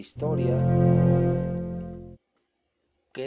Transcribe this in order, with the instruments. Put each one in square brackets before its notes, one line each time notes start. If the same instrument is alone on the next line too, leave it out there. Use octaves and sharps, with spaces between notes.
[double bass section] F1 F3